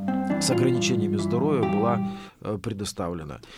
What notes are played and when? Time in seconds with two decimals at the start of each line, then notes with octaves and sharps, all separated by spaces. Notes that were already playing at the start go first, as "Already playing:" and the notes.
Already playing: G2
0.08 C4
0.30 E3 D4
0.52 F4
0.75 G2
1.19 E3
1.63 G2 G4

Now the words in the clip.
с ограничениями здоровья была э, предоставлена.